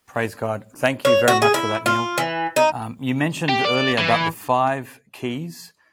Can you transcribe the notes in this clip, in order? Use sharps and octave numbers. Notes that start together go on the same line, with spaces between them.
C#5
F#4
G#4
E4
F4
E3
D#4
G4
D5
E3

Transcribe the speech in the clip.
Praise God. Thank you very much for that, Neil. Um, you mentioned earlier about the five keys.